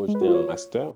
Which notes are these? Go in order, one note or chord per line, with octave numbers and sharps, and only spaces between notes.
G#3
B4
F#4
F4
C#5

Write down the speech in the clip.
où j'étais en master,